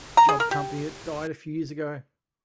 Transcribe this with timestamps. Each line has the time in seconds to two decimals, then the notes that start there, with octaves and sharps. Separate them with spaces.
0.17 A#5
0.29 G#4
0.40 A#4
0.51 G4